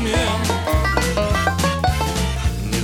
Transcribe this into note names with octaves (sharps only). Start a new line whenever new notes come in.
E4
A3
A#4
D#3
G4
B4
G#3
G4
G5
C#5
F#5
A4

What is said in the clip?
мент. Не